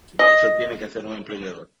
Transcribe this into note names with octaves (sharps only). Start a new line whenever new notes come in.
D#5